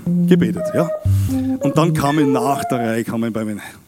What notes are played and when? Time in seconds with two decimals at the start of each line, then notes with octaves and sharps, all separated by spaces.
0.07 F3
0.57 D#5
1.05 G2
1.29 C4
1.61 C#5
1.75 D#3
2.06 A6
2.18 A4
2.50 F5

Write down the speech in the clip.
gebetet, ja. Und dann kamen nach der Reihe, kamen bei mir,